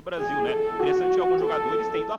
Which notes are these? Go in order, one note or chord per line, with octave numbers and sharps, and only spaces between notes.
G#4
A4
F#4
A4